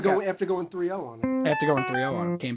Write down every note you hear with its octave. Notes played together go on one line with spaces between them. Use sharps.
C4
A5
F#4
G5
F3